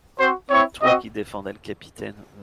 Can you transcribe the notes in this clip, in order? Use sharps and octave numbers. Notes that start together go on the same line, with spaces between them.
C4 F#4 C5
C4 E4 C#5
C4 F#4 D#5